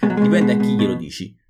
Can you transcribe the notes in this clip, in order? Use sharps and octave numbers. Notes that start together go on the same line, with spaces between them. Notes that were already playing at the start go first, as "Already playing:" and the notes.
B2 G#3
F#3
B2 G#3
B2
B2
B2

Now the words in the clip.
Dipende a chi glielo dici.